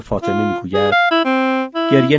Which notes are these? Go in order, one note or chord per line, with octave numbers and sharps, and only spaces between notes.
F4
G#4
F5
E4
C4
E4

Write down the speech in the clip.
فاطمه می‌گوید گریه